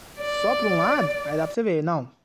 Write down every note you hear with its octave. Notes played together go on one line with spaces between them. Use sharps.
D5